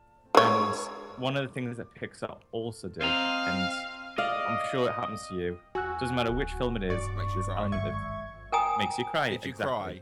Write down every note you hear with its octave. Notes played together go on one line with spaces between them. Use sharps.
G#3 C#5
C4 C5 D#5 F5 A#5
D5 D#5 F5
E2 F#4 G#5 E6 F#6
D1 C#3
G2 D5 C#6
G#1 F#3 G#3 E5 C#6 G#6
A#4 G5 G#5 A#5 D#6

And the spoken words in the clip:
And one of the things that Pixar also do, and I'm sure it happens to you. Doesn't matter which film it is. Makes you cry. element of makes you cry. Did you exactly.